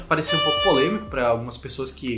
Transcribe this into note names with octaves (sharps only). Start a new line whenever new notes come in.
D5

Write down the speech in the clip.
parecer um pouco polêmico para algumas pessoas que